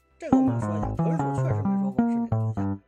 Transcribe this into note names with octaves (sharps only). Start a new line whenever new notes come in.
C4
A#2
G#2
G#1
E3
C#3
C3
G#2
G3
A#3
A2
G2